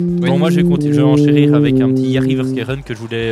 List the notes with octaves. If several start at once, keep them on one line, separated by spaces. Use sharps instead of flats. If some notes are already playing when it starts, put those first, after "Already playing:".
Already playing: F3
D3
C3